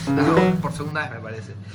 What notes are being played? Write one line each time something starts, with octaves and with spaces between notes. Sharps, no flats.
C#3
D3
E3
F#3